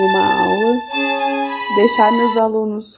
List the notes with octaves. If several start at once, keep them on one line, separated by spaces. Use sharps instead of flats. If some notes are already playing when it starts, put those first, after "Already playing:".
Already playing: A5
C#4 G#4 A5
G#5
B5
A4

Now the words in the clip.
uma aula, deixar meus alunos